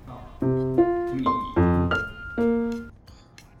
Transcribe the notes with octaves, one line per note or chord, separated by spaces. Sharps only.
C3
F4
C6
F2
F6
A#3